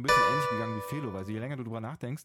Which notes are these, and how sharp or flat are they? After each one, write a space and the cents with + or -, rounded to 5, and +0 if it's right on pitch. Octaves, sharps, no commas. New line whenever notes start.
B4 -5 D5 -5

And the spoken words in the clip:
ein bisschen ähnlich gegangen wie Felo, weil je länger du drüber nachdenkst,